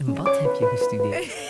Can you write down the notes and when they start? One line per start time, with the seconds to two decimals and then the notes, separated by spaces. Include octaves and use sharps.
0.08 C#4
0.26 C#5 D6
0.45 B4
0.62 B4
0.81 B4
1.00 B4